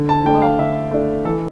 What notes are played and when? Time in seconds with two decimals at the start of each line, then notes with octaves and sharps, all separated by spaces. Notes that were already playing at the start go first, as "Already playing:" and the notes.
Already playing: D3
0.09 A5
0.25 A3 D4 G5
0.42 F5
0.59 D3 E5
0.91 A3 D4
1.25 E3 A4